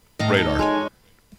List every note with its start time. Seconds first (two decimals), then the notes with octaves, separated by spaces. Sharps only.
0.19 A2 D#5 F5 A#5
0.34 D#4 A4 D#5
0.59 G#3 C#5 G#5